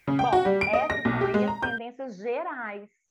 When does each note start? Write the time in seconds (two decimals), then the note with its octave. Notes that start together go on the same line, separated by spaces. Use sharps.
0.07 C#3
0.19 G5
0.33 F#4
0.45 G3
0.61 D7
0.73 D#5
0.90 A#6
1.05 B1
1.21 G4
1.34 G#3
1.48 A#5
1.63 G6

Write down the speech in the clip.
Bom, essas são aí as tendências gerais,